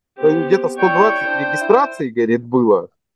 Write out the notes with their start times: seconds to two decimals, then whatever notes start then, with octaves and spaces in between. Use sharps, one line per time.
0.18 B3 C4 G4
0.78 G3 E4 C#5 G5
1.27 D4 C5
1.61 E4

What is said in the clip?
э, где-то 120 регистраций, говорит, было,